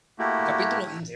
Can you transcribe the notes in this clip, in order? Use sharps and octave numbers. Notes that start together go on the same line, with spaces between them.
A3 A#3 E4 F#4 G4